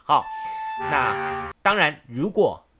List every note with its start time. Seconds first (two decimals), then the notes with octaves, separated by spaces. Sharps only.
0.22 A5
0.79 D#2 C#3 G4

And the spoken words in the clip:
好，那当然，如果